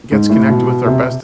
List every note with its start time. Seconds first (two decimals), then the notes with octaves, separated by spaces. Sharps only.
0.11 G#2
0.29 A2
0.49 B2
0.86 C3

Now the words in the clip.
gets connected with our best